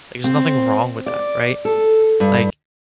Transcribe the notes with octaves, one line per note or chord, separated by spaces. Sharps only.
C4
D5
A4
G2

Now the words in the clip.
Like, there's nothing wrong with that, right? Like,